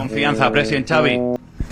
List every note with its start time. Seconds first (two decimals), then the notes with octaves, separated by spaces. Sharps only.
0.10 A2
0.91 B2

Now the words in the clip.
Confianza, Presi, en Xavi.